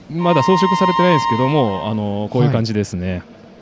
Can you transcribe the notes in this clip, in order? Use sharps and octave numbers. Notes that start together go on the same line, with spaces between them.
A#5 C6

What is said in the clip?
まだ装飾されてないんですけどもあのこういう感じですね、